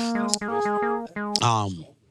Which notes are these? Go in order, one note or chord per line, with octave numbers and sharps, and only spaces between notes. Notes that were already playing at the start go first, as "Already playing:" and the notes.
Already playing: A#3
G#3
G#3
A#3 G#4
G#3
A#3
G#3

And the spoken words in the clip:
That's the way to start the day. Um,